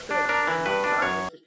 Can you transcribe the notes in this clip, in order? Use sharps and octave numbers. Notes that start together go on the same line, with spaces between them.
D4
D4 A#4
E3
G2 B4
D4
F#2 C#5